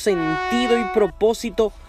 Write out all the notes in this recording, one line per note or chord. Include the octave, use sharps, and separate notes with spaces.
F#4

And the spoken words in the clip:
sentido y propósito